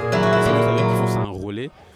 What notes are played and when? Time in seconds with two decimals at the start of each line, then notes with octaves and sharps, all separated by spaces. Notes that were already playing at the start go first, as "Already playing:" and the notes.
Already playing: A#2 G#4
0.12 F#3 E4
0.23 F#4
0.33 E4
0.46 A#2
0.78 F#3